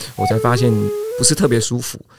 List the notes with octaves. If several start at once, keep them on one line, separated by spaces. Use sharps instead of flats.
F#5
A4
F#4
G#4
A4
B4
A4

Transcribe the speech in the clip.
我才发现不是特别舒服。